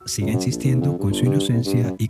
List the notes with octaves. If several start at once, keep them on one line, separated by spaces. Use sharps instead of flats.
C#2
F#2
A#1
D#2
F2
G2
G1
G2
C2
G2
F#2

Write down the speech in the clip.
sigue insistiendo con su inocencia y